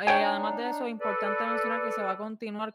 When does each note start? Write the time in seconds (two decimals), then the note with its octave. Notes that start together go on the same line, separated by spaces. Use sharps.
0.07 D4 D#4 C#5 G5 G#5
1.00 A4 B4 D5